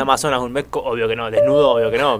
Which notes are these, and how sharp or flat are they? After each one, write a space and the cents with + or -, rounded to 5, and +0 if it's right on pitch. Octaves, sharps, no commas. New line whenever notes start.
D5 -15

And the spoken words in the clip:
Amazonas un mes, obvio que no. Desnudo, obvio que no,